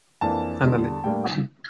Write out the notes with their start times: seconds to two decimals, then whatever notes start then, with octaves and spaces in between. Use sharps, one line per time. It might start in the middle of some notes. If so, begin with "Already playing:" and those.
0.21 F2 E3 A#3 D4 A5
0.63 E2 D3 G3
1.04 A2 G3 A#3 D4 G5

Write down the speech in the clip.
Ándale.